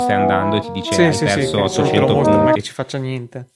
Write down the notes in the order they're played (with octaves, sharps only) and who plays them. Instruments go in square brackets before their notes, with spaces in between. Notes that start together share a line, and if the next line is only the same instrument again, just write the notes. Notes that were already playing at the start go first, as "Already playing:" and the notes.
Already playing: [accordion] B3
E3
E4
A#3
E4
A#3
D#2
F#3
D#3
D#2
D#4